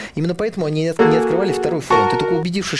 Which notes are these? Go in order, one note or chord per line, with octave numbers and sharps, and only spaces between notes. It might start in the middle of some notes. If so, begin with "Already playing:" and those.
A#3 F#4 G#4 A4
F#4 A#4 A5 C#6